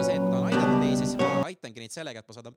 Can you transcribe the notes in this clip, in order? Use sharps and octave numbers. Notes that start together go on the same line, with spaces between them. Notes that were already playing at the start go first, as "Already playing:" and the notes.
Already playing: A#2 F#3 C#4 B4
C#2 B2 G3 B3 D4
B2 F#3 C#4 C#5